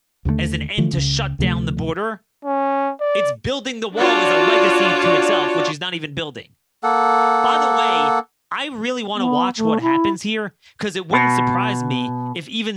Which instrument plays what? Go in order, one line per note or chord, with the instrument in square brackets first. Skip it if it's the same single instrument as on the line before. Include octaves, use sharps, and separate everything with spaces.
[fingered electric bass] D#2 D3 E3 A3
D3 E3 F3 A3
C#2 C#3
D2 C3 F3 A3
[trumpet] C#4
D5
[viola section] D4 F4 F#4 C#5 D5 A5
[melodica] A#3 A4 F#5
[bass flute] B3
A3
E4
[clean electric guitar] B2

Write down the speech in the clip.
as an end to shut down the border. It's building the wall as a legacy to itself, which he's not even building. By the way, I really want to watch what happens here because it wouldn't surprise me if even